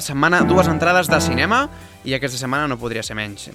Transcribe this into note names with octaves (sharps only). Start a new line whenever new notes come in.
F2 D3 F3
F2 E3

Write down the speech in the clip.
setmana dues entrades de cinema i aquesta setmana no podria ser menys.